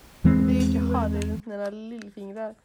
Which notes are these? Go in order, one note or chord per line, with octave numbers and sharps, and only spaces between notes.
E2 E3 G#3 C4